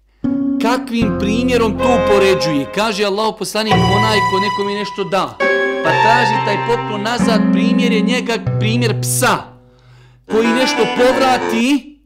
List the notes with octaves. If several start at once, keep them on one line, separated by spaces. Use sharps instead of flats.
B3 C#4
F1 F3 C4
G#3 C5
A#1 D#2 F#4 B5
C4 G4 C#5 G#6
C3 A#4 A5 A#5
C4
F#3 G#3 A#3 C4
B2
F#2
E3
D4
B3
F#2
A#2
F2